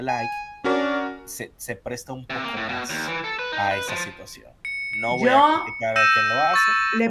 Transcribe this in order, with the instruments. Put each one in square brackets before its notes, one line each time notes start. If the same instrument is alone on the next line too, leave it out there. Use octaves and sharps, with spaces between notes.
[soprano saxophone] G#5
[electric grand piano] C#4 F#4 A#4 [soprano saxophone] D4
[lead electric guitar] C3
A#3
A2
B2
D#2
E3
A4
B4
D#4
B4
F3
[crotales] C#7
C#7
E6 G6 A#6 D#7 E7
C#6 A6